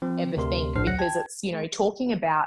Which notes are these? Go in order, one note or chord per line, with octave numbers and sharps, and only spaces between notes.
F3 C4
D2 C3 A#4 C6
A#1 A2 D4 C5 F6 C7
D2 F#3 F#5 F#6 A#6 C#7
G5 A5 G#6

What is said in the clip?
ever think because it's you know talking about